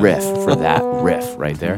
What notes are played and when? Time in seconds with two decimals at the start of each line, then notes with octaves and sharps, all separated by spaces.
0.12 G3
0.55 B3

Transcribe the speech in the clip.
riff for that riff right there.